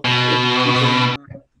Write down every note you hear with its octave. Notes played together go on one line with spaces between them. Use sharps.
B2